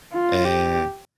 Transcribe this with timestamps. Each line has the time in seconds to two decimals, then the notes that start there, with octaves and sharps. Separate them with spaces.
0.13 F4
0.45 G4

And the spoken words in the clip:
É,